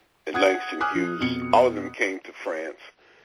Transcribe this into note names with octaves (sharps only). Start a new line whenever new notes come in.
F#5 D#6 F#6 G#6
G#5 D6 D#6 F6 F#6
F3
F2 B2 C#7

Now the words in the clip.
and Langston Hughes. All of them came to France